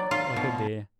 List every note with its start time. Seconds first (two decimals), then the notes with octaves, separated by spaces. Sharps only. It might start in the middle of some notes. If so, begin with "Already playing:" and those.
Already playing: F#3 D5
0.11 F4
0.36 B2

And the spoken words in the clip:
Og det er akkurat det